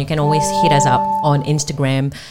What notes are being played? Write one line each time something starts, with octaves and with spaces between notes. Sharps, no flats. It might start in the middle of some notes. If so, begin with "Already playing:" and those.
G3 D5 A5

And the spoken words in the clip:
You can always hit us up on Instagram